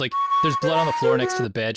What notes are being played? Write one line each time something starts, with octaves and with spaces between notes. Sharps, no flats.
C#6
C#6
C5
A#5
A#4
F#4